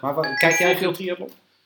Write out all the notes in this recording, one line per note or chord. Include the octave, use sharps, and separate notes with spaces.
G#5 G#6
B6
G#5
D7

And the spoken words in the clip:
Maar kijk jij veel triathlon?